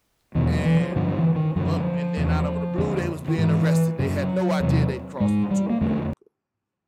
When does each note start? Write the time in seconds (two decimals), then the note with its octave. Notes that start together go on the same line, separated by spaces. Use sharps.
0.35 E2 B2 D#3
0.50 F#3
0.65 E3
0.80 F3
0.96 G2 D3 F3
1.16 E3
1.36 D#3
1.56 F#2 D3 F3
2.17 E2 C#3
2.78 F2 D3
3.28 D#3
3.38 G#2 E3
3.99 F#2 C#3 F#3
4.60 E2 C3
5.20 G#2 G#3
5.51 G3
5.70 A#3
5.81 F2 D3 A3